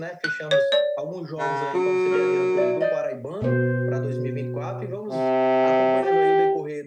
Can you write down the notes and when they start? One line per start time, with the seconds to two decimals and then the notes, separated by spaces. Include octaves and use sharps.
0.24 F#6
0.51 C#5
0.72 D5
1.39 C#3
1.74 F#3
2.11 C#4 D4 A#4
2.57 E4 D5
2.80 C5 D5 D#5
3.42 B2 C5
5.09 C3
6.02 G4